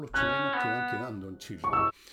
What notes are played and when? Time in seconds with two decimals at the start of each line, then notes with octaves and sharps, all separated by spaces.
0.14 C#4 F#6
0.54 B3
1.64 C#6
1.73 E6